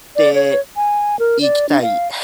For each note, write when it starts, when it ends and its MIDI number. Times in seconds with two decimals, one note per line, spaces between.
0.16 0.34 74
0.34 0.60 73
0.76 1.19 80
1.19 1.41 70
1.41 1.66 74
1.69 1.81 62
1.82 2.08 77